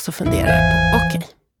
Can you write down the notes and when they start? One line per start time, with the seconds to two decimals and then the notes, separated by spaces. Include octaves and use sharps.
0.26 D#1 B1 F2 E4
0.47 G#1 E2 E3 F3 C5 E5 F5 G#5